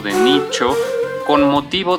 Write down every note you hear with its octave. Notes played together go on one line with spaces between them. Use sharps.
F#4
A4
C5
A#4
A#4
C5
A#4
C5
C#5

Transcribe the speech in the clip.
de nicho con motivo